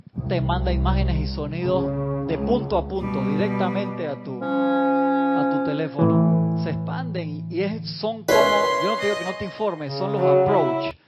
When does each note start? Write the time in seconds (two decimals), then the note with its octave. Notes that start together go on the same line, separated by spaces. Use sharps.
0.15 C2
1.62 C#3
2.28 C#2
2.98 B2 G3
4.39 F3 C#4
5.99 A2 E3
8.29 C#4 B4 C#5 E5 C6
8.99 D#5
9.87 C#3
10.17 F#3
10.49 E4